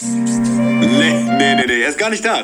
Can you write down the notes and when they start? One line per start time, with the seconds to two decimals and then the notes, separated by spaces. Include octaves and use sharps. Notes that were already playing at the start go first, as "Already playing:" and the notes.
Already playing: C3 G3 A#3
0.58 D5
1.27 C3 G3 A#3 F5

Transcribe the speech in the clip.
Nee, nee, nee, nee, er ist gar nicht da.